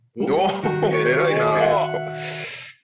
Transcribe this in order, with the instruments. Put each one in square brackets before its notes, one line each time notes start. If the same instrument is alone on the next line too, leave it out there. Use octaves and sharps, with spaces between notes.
[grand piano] G3
[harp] D#3 F#4
C#5
[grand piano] E5 [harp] F#5